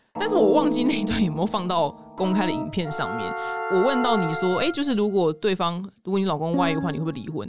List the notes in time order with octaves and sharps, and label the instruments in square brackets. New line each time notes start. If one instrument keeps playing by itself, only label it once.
[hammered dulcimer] D#3 E3 A3 A#3
D#4 E4
[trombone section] F#4 A4 [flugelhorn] F5
[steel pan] C#4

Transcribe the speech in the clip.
但是我忘记那一段有没有放到公开的影片上面。我问到你说，哎，就是如果对方如果你老公外遇的话，你会不会离婚？